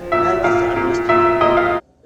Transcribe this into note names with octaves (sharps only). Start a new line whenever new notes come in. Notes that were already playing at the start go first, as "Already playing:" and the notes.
Already playing: F3
A#2 E5
A#2 F5
A#2
A#2 E5
A#2 D#5
F5